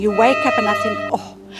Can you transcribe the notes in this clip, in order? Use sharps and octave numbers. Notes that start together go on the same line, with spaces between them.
D#5 E5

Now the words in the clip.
You wake up and I think, oh,